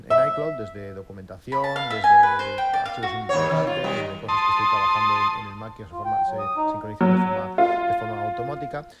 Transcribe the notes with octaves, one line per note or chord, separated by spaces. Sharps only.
E5
B5
A5
F5
E5
G#5
B4
C5
G5
D5
F5
F#4
D#2 C#5
D#3
F4
D#3 G3
A5 C6 D#6
F4
G5
F#3
D#6
D#4
F#3
F4